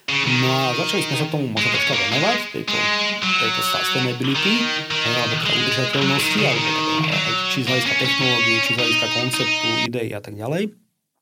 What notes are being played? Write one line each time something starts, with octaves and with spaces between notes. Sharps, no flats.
C#3
D#3
G#3
C#4
A#3
G#3
G#3
F#3
D#3
D#3
G#3
F#3
D#3
C#3
D#3
F#3
A#3
C#4
C#4
C#4
D#4
D#4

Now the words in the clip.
No a začali sme sa tomu možno troška venovať, tejto, tejto sustainability, hej, alebo teda udržateľnosti, alebo také aj či z hľadiska technológií, či z hľadiska konceptu, ideí a tak ďalej.